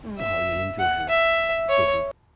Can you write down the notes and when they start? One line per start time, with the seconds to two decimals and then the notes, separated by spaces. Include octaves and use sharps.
0.18 E5
0.80 F#5
1.09 E5
1.69 C#5